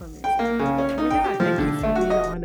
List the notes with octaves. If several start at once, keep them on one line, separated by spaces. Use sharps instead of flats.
G5
A#3
C#3
C#4
D#4
G5
G4
F3
D3
A3
F#4
D#5